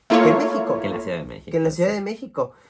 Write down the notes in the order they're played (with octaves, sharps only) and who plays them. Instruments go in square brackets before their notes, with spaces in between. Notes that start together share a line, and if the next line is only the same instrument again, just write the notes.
[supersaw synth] A3 A#3 E4 F4 C#5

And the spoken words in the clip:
que en México, que en la Ciudad de México. que en la Ciudad de México.